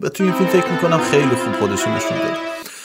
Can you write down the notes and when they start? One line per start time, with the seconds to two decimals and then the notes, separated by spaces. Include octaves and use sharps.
0.20 D#4
0.28 C4 E4
0.40 A#4
0.47 A4
0.66 B3 A4
0.84 D#4
0.99 F4
1.03 C4 E4
1.14 F4
1.22 E4
1.40 F4
1.53 E4
1.66 F4
1.77 E4 F#4
1.87 G#4
1.97 C#5
2.06 D5
2.15 E4 D#5
2.34 E5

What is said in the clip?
و توی این فیلم فکر می‌کنم خیلی خوب خودشو نشون داده.